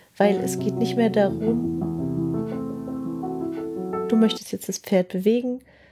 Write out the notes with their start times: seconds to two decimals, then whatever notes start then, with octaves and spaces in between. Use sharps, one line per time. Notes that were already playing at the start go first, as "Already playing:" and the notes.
0.23 F#3
0.41 C3
0.58 C3
0.76 F#3
0.93 F#3
1.11 A3
1.28 E2
1.47 E2
1.64 E2
1.81 E2
1.99 C3
2.17 E3
2.34 A3
2.52 C4
2.70 C4
2.88 C4
3.05 E3
3.22 F#4
3.41 E4
3.57 A4
3.76 F#3
3.93 A4
4.10 B3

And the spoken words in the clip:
weil es geht nicht mehr darum, du möchtest jetzt das Pferd bewegen